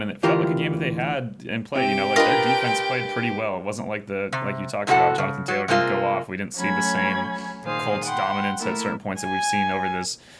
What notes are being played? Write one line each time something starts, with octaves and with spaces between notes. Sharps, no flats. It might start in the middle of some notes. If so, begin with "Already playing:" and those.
D2 E3 F4 G4 A#4
C3 G4 G5
D4 F4 A#4 B4 D#5
C3
A2 C3 D#4 F#4 A4 F#5
C#3
F#3
C3 G#3 A#3 F4
F#3 A3 C#4 G#5 B5 G#6
A#2 D#3 G#4 C5 F5 D#6
F#5 G5 B5 C6
A3 A#3 E4 A#4
G#5